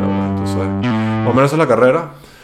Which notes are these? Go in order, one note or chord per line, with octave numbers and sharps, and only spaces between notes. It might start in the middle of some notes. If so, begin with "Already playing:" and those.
Already playing: G2
B2
A2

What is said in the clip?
dólares. Entonces, más o menos es la carrera.